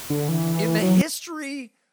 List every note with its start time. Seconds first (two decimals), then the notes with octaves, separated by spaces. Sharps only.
0.10 D3
0.29 E3
0.82 F#3